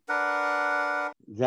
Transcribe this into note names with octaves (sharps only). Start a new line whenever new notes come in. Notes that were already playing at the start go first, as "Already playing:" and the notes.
D4 A#4 B4 F#5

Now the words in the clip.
זה